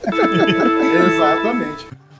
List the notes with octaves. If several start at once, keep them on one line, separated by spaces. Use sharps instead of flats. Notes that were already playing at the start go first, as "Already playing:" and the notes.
E4 A4